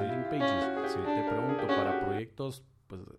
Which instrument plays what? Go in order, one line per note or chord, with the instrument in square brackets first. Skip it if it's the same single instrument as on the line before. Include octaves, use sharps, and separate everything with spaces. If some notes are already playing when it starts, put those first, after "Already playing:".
Already playing: [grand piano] F4 G4
E4
F4
[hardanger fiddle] C#4 [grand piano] F4
[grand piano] F#4
G#4
G4
[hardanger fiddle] D4
[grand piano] A#4
A4
G#4
G4
[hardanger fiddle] C#4 [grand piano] F#4
[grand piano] F#4
G4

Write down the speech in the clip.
landing pages. Sí. Te pregunto, para proyectos, pues